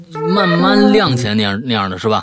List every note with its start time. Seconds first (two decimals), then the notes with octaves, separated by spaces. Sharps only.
0.15 A4
0.39 D#5
0.59 C4
1.07 B2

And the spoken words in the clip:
慢慢亮起来那样那样的是吧？